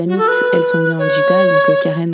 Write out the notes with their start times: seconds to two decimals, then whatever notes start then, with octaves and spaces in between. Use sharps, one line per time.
0.09 F#4
0.18 A4
0.28 B4
0.98 C#5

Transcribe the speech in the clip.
amies, elles sont bien en digital, donc Karen